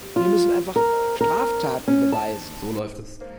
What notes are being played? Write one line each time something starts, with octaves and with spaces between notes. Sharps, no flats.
F4
A#4
A#4
C#4
A5